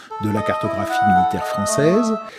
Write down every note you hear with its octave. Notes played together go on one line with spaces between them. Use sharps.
A4
D#5
E4
F#5
A4
D#5
A3
E5